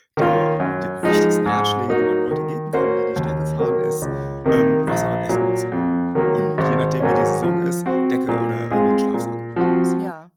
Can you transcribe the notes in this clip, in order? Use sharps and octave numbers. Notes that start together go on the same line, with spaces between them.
D#3 A#3 C#4 F4
F#2
F3 G#3 D#4 G#4
G#2
F#3 A#3 D#4 F#4
D#3
A#3 C#4 F#4 C5
D#2
D#3 F#3 A#3
C#2
C3 D#3 A#3 D#4
A#1
A#2 F#3
F2
D#3 F#3 A#3
G#1
G#2 D#3 F#3 C#4
F3
C4 F#4 C5
A#2
G#3 C4 F4 G#4
A#2
F3 C4 F#4